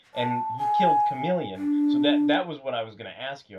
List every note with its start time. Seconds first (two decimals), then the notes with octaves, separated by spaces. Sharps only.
0.15 A5
0.58 G#5
1.57 D4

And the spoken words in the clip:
And he killed Chameleon. So that that was what I was gonna ask you.